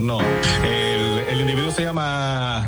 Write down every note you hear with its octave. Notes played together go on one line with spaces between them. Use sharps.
C#2 C#3 F3 G#3 G#4
A#4
A4
G#4
G4
F4